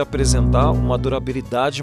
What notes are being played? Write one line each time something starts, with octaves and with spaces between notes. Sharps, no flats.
B1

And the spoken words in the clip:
apresentar uma durabilidade